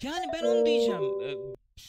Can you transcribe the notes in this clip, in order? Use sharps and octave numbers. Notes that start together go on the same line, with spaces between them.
F#5
E5
A#3 B4 D5
F#4
G4